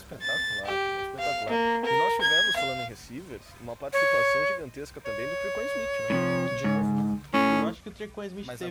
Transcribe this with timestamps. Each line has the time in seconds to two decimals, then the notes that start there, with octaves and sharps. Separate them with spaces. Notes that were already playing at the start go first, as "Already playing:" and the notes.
0.22 A6
0.65 G4
1.19 F5
1.49 A#3
1.85 A#4
2.21 G#6
2.56 F5
3.93 C#5
5.06 C#5
6.10 A2 C3 F3
6.64 G#2
7.34 A2 C#4